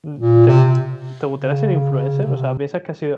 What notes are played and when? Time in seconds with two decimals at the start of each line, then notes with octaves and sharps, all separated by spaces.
0.19 A#2
0.47 C3
1.35 C#3
1.93 C#3
2.22 C3